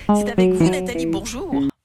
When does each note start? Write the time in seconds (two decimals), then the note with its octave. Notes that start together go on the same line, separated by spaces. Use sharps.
0.09 G#3
0.38 F#3
0.60 E3
0.66 F#3
0.95 E3
1.52 C#3